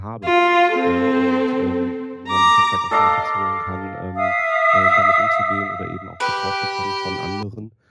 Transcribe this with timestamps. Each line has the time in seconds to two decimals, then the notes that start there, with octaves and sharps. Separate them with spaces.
0.24 F4
0.74 C4 A4
2.28 A#5 D6
2.91 A4 D#5 F5 D6
4.15 E5 F5 D#6 E6
6.20 G4 B4